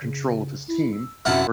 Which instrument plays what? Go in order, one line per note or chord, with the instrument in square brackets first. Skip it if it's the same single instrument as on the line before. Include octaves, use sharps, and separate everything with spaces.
[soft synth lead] C#3
E4
E6
[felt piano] F#2 C3 F6 [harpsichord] E4 F#5 A5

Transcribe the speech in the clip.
control of his team or